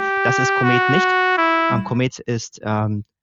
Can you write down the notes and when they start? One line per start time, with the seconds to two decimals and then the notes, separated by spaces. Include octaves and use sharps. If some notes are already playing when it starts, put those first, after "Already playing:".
Already playing: G4
0.64 F#4
1.38 E4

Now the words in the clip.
Ja. Das ist Komet nicht. Ähm, mhm. Comet ist ähm,